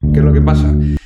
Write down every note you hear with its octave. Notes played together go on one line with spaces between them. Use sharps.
D2